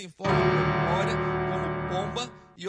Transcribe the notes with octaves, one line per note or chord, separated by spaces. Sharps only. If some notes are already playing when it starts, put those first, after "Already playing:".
D#1 D2